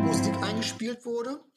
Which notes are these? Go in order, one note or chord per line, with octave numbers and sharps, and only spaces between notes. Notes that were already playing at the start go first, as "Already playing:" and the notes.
Already playing: G#2 F3 C4 E4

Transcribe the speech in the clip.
Musik eingespielt wurde.